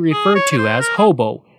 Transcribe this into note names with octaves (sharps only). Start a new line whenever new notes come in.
G#4
C#5
C#5
C5
A#4
G#4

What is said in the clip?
referred to as Hobo